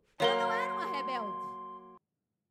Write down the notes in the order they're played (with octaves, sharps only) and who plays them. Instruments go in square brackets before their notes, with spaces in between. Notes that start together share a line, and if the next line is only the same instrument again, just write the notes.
[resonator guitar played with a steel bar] F#3 A#3 [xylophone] A#4 C#5 [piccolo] C6